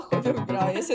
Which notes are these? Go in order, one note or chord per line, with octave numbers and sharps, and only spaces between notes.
C#3 F3
B2 D3
A2 C#3
B2
C#3 F3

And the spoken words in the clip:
хобби выбирала. Если